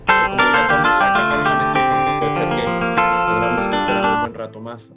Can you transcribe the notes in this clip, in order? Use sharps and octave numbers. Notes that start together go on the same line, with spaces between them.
G3 A4 C5
G3
D4 A#4 D5
A#3 A4 C5
A#3 G4
D4 F4 A4
G3 G4
A3 F4
D3
A3 G4
D3
C4 G4
D3
D3
D3
F3
A#3
F3
A#3
F3 F4 A4
F3
F3
A#3
G3
D4
G3
D4